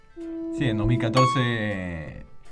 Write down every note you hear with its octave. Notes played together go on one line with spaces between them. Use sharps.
E4
C#6